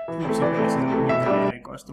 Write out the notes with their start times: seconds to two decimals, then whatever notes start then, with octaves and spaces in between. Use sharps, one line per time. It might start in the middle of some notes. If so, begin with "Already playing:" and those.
Already playing: E5
0.08 E3
0.25 A3 C4
0.42 E3 D5
0.59 A3 C4
0.75 C3
0.92 E3 A3
1.09 B2 E5
1.26 G3 D4